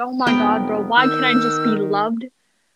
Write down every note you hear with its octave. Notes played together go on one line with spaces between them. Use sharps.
F1 B3 A#4 G5
D#3 E6 F6 G6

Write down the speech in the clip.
Oh my god, bro, why can't I just be loved?